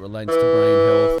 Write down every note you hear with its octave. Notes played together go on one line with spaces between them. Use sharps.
E3